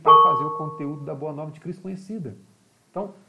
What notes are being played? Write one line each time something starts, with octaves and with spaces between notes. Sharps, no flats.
A#4 A5 C#6